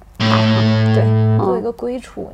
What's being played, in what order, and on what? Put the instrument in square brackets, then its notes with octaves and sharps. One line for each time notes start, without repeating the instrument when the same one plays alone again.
[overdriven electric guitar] A2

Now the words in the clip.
大厂。对，都有一个归处。